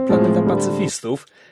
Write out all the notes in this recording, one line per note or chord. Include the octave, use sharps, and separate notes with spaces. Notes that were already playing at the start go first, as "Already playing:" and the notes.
Already playing: C4
A2 F3 G#3
D3 G3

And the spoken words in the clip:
planeta pacyfistów.